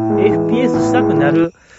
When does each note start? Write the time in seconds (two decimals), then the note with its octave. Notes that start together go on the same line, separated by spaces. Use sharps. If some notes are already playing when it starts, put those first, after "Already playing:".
Already playing: A2
0.10 G#3
0.31 E3
0.52 B3
0.74 A2
0.95 G#3
1.17 E3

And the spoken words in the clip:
FPS したくなる